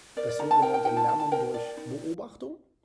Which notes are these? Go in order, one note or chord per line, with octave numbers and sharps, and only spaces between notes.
A#4 D5
D5
D#4 A#5
A5
A#4 G5
G5
D#4 G5
A5
D#4 A5
A5
A#4 G5
A#4 D5
D#4